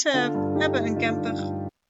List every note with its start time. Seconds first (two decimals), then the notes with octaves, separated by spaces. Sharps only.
0.14 D3 F4 A4
0.34 G2
0.55 G2 D#4 G4
0.76 A3
0.96 D3 F4
1.18 G2
1.38 G2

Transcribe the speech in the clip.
ze hebben een camper